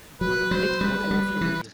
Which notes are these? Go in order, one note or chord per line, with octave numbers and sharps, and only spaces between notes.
F#3 B4
F#3 C5
G3 B4
G3
E3